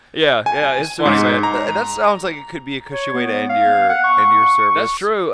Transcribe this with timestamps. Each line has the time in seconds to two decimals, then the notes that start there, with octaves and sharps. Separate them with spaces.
0.46 G#5
1.06 G#2
1.43 A#5
2.92 C#5
3.14 B3
3.49 F5
3.90 F#5
4.04 C#6